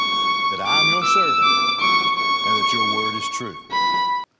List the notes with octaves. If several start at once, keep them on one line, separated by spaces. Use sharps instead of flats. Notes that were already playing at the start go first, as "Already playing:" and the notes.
Already playing: C#6
D6
E6
D6
C#6
C#6
B5